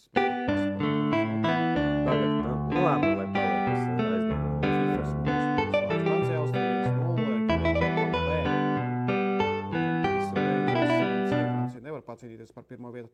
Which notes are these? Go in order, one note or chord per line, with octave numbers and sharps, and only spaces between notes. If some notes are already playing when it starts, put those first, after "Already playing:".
B3 G4
G2 D4
D3 A3
A2 E4
E3 B3 E4
D2 D4
D3 A3
D2
D3 B3
G2 E4
G3 B3 G4
B2
A3
D2
D3 G3 B3
D2
D3 B3
G2 A4
D5
E3 G3 A4
G4
B2
G3 B3
B2
A3
E2 E4
E4
D5
E3 G3 B3 B4
A4
E2 B4
D3 G3 B3
B2
G3 B3
G2 A4
E3 B3
G2 G4
D3 G3 B3
B2 G4
E4
D4
E4
G3 B3
B2 D4